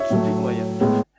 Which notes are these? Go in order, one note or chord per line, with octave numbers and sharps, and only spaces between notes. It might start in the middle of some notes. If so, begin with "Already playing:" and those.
Already playing: C#5 E5
A2 F#3 A3
A2 G#3 B3